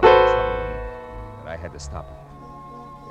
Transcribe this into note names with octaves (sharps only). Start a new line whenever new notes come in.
F#4 A4 B4 C5